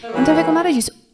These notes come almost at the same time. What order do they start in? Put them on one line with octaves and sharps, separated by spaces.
A#3 A3 F#3 E3 F#4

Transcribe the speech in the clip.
Não tem a ver com nada disso.